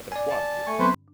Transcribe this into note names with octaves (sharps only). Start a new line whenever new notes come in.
D5 G#5
A5
A3 G#5 C#6
F#3 B3 C4 B4 C5